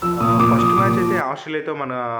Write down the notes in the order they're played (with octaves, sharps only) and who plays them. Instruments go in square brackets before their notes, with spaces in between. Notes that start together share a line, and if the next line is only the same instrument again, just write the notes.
[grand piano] F3 E6
A#2 D#6
A#2 D6
F3 D#6
A#2 D6
F3